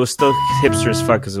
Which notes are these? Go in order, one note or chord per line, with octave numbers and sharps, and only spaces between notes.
C#2 B5
D#2 C3
F1 G2 E4